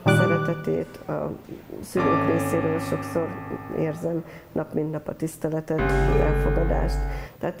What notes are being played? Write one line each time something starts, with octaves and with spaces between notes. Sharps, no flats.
A#2 D#3 G3 D6 F#6
G#1 A#3 C#4 A4 D6
G1 C#2 G4
G#4 A4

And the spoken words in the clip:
szeretetét, a szülők részéről sokszor érzem nap mint nap a tiszteletet, az elfogadást. Tehát